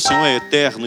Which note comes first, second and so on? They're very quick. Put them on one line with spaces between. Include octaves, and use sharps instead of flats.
G5 E6 A#6 A#5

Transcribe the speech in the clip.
Senhor é eterno